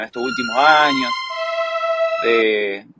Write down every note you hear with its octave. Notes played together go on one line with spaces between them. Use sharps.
F6
C6
E5
E6